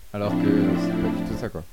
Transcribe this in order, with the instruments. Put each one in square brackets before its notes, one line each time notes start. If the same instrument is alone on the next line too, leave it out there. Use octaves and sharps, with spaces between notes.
[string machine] A2 F3 C4 D4 E4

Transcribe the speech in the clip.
Alors que c'était pas du tout ça, quoi.